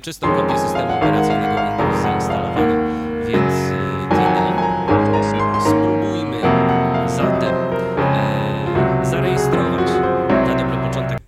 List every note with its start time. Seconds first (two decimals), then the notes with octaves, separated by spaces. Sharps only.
0.24 F2 D#3 G#3 C#4 C6
0.50 G#5
0.75 F5
0.89 F#5
1.01 G#1 G#2 D#3 G#3 F5
1.16 F#5
1.30 F5
1.44 F#5
1.57 F5
1.79 F1 F2 D#3 G#3 A#5
2.04 F#5
2.30 F5
2.56 D#2 D#3 A#3 F#5
3.33 F#2 C#3 F#3
4.11 F2 D#3 F#3 G#5
4.18 F#5
4.26 G#5
4.36 A#5
4.58 G#5
4.62 A#5
4.88 G#1 G#2 D#3 G#3 C#4 G#5
5.13 A#5
5.39 C6
5.54 C6
5.65 G#2 D#3 A#3 C#4 A#5
6.43 F2 C3 F#3 A#3 F#5
6.69 F#5
6.94 F5
7.20 F2 C3 F#3 D#5
7.46 C5
7.72 A#4
7.97 F2 C#3 G#3 C#4 G#4
8.66 F4
8.75 C#2 C3 F#3 F#4
9.14 G#4
9.25 F#4
9.37 G#4
9.52 F#2 F3 C4
9.78 F#4
9.86 G#4
9.94 F#4
10.03 C5
10.29 C2 C3 F#3 C4 C#5